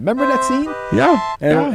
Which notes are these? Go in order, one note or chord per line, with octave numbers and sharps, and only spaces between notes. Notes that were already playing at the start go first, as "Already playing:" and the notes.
C4 C5 E5
G4 B4 D#5
E5 A5 C6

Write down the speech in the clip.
Remember that scene? Yeah. And